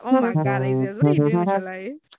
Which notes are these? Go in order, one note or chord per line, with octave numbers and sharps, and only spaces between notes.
C4
A#3
D#3
C3
D3
D3
F3
G3